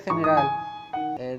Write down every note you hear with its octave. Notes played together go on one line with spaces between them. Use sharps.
G#2 E3 C#6
D#6
G#5
D#3 F#5